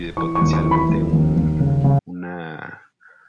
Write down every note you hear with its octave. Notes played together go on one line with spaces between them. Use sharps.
E3 C#6
C#6
D#2
C#6
E3
B5
D#2
D#2
D#2
C#3
C#3